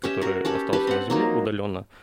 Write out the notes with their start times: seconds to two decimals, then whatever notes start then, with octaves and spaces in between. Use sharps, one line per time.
0.04 C#4 G4 E5
0.21 F#4 A#4
0.45 C#4 G4 A4 B5
0.73 G3 G4 A4 B4
0.87 C4 F#5
1.10 F#3 A#3 D#4